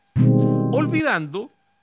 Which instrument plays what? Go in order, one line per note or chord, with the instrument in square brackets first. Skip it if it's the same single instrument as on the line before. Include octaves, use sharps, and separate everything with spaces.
[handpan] B2 D#3 G3 G#3 C4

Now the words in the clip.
Olvidando